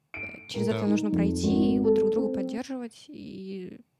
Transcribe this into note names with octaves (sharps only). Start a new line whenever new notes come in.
D7
A#4
D#4
F2
G#1
A4
C4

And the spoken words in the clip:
э, через Да. это нужно пройти и вот друг друга поддерживать, и